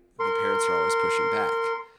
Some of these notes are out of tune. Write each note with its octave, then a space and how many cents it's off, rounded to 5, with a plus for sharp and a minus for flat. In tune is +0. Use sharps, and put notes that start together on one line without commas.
A#4 -25 C6 +0